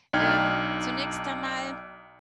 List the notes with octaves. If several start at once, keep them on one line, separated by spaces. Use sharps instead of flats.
B1 D4 D#4 G5 F6 G#6